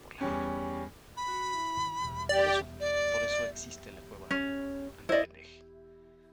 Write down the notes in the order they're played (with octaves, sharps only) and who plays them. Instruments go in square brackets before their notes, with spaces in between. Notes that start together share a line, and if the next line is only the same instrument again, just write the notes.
[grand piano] E2 G3 C#4
[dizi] B5
[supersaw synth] G4 [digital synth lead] D5
[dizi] D5
[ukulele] C#4
[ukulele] E4 D#5 [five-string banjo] C5 D5